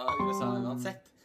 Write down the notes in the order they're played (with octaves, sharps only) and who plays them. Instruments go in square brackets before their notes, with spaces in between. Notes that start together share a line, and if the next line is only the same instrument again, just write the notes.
[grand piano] C#6
G3 C6
B2